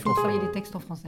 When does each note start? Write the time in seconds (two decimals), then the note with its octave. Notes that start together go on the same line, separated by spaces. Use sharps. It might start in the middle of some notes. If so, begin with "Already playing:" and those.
0.06 C6
0.17 G#4
0.28 G#4